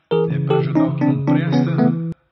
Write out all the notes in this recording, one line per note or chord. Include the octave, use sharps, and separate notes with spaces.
E3 G#4 A#4
C#3
E3 G4 A4
E3
C#4 D#4
C#3
C4 D4
C#3
E3 C4 D4
C#3
B3 C#4
E3
A3 B3
E3